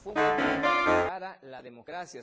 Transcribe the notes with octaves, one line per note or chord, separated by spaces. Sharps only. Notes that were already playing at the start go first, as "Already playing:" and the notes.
D3 A3 D#4
F2 D3 D#3 A3 B3 C#4
F4 D5
F2 D#4